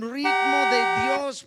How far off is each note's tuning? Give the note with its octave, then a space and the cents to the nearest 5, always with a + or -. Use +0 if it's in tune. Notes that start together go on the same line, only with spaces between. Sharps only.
G4 +0 F#5 +35 A#5 +0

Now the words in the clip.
ritmo de Dios,